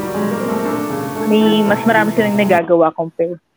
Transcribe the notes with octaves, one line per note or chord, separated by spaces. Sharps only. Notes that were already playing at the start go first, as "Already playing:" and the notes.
Already playing: D#3 F#3 G3 F#4 G4
G#3
A#3 A#4
C4
A3 A4
A3 D4 A4
C#3
A3 D4 A4
E3 A3 A4
C3
E3
C3
G#3